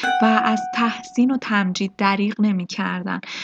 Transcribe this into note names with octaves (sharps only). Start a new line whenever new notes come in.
F#5 G5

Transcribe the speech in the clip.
و از تحسین و تمجید دریغ نمی‌کردن